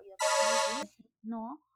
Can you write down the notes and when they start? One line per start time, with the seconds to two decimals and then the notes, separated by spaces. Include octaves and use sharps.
0.19 C#5 D#5 A5 B5 F6 B6